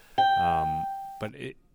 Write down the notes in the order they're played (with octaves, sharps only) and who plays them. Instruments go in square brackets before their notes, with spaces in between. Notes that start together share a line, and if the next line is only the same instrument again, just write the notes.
[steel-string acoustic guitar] G5